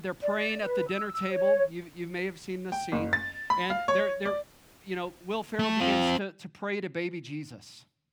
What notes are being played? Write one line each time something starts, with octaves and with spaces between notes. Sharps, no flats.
D5
B4
E6
C#5
G5
F#1
A6
B5
F5
C#5
D5
A3
C4 F4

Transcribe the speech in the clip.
They're praying at the dinner table. You, you may have seen this scene. And they're, they're, you know, Will Ferrell begins to, to pray to baby Jesus.